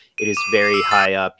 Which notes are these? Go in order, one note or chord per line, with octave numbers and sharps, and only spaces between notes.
D#7
D6
C7
E6
A6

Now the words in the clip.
It is very high up.